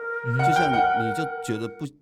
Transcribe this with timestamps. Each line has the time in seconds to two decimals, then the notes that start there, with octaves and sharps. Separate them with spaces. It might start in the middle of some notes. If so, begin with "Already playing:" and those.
Already playing: A#4
0.39 F#5
0.56 G5
0.73 F#5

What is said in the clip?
嗯，就像你你就觉得不